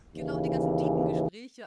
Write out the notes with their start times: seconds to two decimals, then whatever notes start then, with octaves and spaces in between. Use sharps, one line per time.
0.14 D#2 C#3 E3